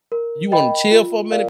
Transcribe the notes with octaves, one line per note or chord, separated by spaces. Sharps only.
A#4
D#5 G5 B5
F4
A#4 D5 F5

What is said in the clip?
you want to chill for a minute